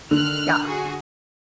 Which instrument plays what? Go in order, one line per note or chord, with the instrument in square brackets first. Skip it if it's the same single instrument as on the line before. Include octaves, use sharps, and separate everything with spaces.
[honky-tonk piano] D3 [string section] D#3 F6 F#6
[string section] F#4 G#4